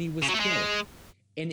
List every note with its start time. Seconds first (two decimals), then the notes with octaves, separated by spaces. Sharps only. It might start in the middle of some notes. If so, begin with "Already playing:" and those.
0.22 C#3
0.28 F#3
0.34 A3
0.40 G#3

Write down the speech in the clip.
he was killed. And